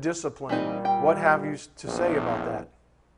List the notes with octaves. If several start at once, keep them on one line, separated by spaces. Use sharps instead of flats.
A#2 E3 G3 C4 D#4
G5
A#1 E2